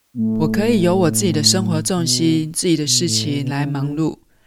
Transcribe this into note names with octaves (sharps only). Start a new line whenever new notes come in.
B2
A2
B2
B2
A2
B2
B2
C#3
C#3
D3